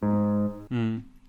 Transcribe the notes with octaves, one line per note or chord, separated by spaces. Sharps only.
G#2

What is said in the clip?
Mm,